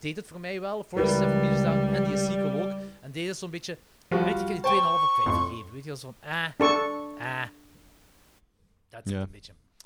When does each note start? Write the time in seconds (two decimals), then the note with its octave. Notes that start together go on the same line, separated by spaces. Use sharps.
0.97 C#2 G3 E4 A#4 B4
4.11 F3 G3 F4 F#4
4.64 C5 G5 A5 C#6
5.26 F2 A2 C6
6.60 D4 A4 C#6